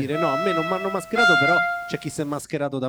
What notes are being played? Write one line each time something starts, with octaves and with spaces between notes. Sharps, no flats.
E5
F5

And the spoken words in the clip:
dire no a me non mi hanno mascherato però c'è chi si è mascherato da